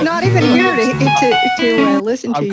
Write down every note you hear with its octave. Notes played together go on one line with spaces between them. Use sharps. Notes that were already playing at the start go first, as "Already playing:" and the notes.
A#2
B3
F#4
D2
G#5
F#5
E4
C#4